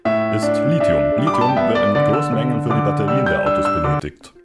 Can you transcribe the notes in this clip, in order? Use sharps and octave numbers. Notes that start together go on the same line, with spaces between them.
A2 E5
D4
D4 E5
G3
D6
B5
A5
G5
B3 E5
D5
D3 D5
E6
D3
D3 D6
G3 E6
G6
D4 E6
E6
D3 D6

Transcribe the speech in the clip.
ist Lithium. Lithium wird in großen Mengen für die Batterien der Autos benötigt.